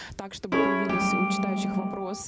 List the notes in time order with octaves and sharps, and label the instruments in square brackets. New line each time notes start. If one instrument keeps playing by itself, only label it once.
[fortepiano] C#4 G#4 A4 [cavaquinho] E4 C#5
[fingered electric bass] F#3 G3 A3 [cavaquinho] G4